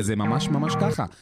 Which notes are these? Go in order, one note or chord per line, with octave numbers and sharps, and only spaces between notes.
D#3 G3
A#3
A#2 D#3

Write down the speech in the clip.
זה ממש ממש ככה.